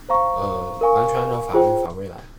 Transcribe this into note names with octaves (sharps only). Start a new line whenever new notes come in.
C5 F5 A#5 C#6
A#4 F5 G#5 C#6
F4 G#4 C5 G5